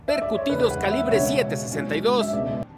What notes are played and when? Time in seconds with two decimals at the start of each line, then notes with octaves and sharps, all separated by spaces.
0.08 E5
0.22 D5
0.36 C#5
0.50 E2 C#3 G#3 B4
0.71 F#5
0.91 E5
1.11 C#2 B2 G#3 C#4 C#5
1.72 G#2 F#3 C#4
2.21 E5
2.33 C#2 B2 G#3 B3 D5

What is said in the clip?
percutidos calibre 762.